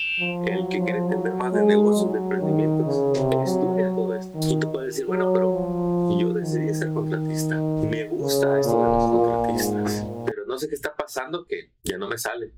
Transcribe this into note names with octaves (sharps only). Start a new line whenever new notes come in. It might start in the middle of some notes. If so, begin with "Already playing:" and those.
F3
F#3
F3
F#3
G#3
F#3
D#3
C#3
C3
F#3
F#3
D#3
F#3
F3
D#3
C#3
A#2
A#2
G#2
A#2